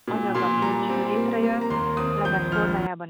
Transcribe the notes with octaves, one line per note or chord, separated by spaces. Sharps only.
A#2
A#2 C6
G3 A#5
C4
A#3
A#3
A#5
D#2 C6
C4 D#6
A#1 G6
A#1 F6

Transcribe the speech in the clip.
anyag, ami így létrejött, lemez formájában